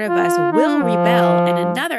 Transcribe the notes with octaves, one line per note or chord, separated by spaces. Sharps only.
F4
D#4
D4
F3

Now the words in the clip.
of us will rebel in another